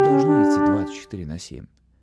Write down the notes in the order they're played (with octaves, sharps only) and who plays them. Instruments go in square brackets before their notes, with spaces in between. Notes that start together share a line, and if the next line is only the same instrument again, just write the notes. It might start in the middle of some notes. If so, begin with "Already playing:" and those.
Already playing: [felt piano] G4
[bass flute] C#4
D4